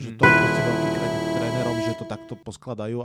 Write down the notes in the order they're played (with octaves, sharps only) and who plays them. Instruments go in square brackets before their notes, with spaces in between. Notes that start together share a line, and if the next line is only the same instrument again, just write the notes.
[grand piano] D#1 C6 [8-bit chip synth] E4 [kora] B4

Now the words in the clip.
Že to je proste veľký kredit trénerom, že to takto poskladajú